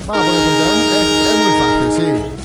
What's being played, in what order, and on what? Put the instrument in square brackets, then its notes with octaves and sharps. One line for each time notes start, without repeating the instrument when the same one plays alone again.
[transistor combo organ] D#4 G#4 [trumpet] A#4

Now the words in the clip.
Vamos a poner el punteo. Es, es muy fácil, sí.